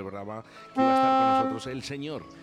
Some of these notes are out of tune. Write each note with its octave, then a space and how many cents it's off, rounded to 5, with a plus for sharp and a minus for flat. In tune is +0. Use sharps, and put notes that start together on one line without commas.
C4 +15